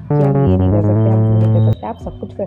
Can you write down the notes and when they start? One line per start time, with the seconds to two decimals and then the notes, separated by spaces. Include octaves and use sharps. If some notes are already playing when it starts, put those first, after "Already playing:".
0.10 D3
0.23 C#3
0.35 C#3
0.47 F#2
0.59 F#2
0.72 G#2
0.84 G#2
0.96 A2